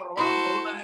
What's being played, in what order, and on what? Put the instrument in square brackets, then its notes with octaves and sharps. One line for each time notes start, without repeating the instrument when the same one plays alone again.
[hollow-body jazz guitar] E4 A#5 B5 [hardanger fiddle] F#4 A4 [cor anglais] C5